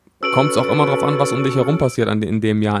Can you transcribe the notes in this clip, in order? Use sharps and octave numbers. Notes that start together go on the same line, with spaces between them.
C#4 F#4 A4 B4 E6 D7 F#7
F#4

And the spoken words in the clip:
kommt es auch immer darauf an, was um dich herum passiert an, in dem Jahr